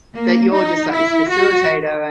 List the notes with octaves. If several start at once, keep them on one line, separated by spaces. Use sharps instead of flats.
A#3
D#4
E4
F#4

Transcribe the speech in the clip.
that you're just like this facilitator.